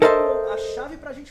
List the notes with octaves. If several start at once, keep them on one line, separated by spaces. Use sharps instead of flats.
A4 A#4 C5 D#5 E5 A5